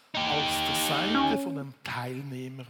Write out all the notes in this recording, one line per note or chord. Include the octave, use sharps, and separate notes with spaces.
D#4 G4
C#4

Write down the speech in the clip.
aus der Seite von einem Teilnehmer